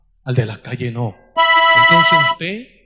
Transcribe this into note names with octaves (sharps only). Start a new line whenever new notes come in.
E5 B5